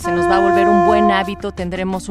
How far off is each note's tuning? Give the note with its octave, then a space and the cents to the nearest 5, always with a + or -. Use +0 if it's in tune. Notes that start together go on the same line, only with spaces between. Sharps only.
F4 -5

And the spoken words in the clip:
se nos va a volver un buen hábito, tendremos